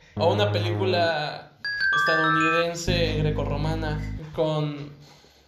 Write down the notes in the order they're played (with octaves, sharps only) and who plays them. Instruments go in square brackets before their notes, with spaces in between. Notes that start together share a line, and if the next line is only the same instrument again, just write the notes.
[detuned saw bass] G#2
[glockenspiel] G#6
G6
D6
A6
E6
D#7
[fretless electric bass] G#1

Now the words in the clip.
O una película estadounidense grecorromana con